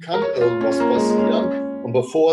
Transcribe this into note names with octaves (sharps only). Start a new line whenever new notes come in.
A#4
C#5
F4
C#4
C#4
A#3
G#3
G#3
C#4
A#3
C#4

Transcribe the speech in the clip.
kann irgendwas passieren. Und bevor